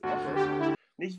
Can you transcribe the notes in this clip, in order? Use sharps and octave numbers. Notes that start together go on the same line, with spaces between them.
D2 F#4
D3
G4
D2
E4